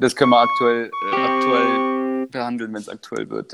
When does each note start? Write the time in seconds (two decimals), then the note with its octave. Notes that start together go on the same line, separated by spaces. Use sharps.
0.23 C#6
0.93 C#6
1.13 C4 G4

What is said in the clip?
Das können wir aktuell, äh, aktuell behandeln, wenn es aktuell wird.